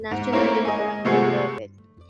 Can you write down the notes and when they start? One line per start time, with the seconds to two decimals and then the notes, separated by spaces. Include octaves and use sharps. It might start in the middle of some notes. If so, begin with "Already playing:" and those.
0.11 G#2
0.32 A3 A#3 C4 C#4 E4 A#4
0.65 D#5 G#5
1.05 C3 F3 G#3 A3 B3 G#4